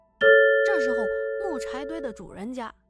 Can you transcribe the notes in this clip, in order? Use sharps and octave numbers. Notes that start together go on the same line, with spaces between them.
A4 C#5 F6 A6 G7